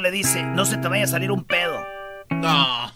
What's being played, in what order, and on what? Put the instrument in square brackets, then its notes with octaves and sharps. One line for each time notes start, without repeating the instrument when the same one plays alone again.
[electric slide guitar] C3 E4 G#4 A#4
G4 D5
E3 C#4